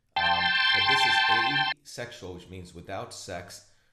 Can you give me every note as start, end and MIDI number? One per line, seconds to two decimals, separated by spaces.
0.16 1.72 79
0.16 1.72 81
0.16 1.72 84